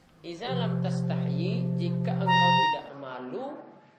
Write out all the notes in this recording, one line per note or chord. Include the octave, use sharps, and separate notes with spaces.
C3 F3
A#5